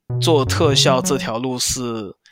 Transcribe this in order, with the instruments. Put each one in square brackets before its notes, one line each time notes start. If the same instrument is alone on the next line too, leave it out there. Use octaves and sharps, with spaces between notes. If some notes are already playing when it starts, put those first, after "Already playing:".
[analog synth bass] B2
F#2
G#2
B2
C#3
F#3
F#3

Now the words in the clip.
做特效这条路是